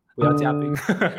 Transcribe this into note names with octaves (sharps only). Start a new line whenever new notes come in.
D3 D#6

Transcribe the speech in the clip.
不要加冰。